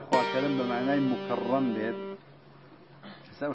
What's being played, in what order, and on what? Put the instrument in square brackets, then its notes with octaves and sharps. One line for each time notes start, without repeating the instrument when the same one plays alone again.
[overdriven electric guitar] G3 [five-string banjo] A#4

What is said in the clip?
خوا كرم بمعنى مكرم بيت تساوي